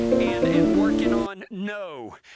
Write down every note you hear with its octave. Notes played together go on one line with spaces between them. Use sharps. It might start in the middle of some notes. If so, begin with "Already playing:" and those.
Already playing: A#2
C4
A#3
E3 C4
E3 D4
A2 E4
G2 D4
A2 D4
A#2 E4